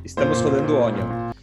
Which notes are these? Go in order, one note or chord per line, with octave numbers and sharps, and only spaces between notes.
A#2 C5
A#2
A#2
A#2
A#2
A#2
A#2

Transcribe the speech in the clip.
Estamos rodando Onion.